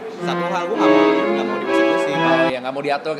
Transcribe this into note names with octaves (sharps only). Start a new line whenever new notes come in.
F3
D#4 E4 G#4 C#5
G#3 F4
E4 G4 C#5 G#5
E3 E4 G#5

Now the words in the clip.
satu hal gue nggak mau di nggak mau dibusik-busik. Oh ya nggak mau diatur.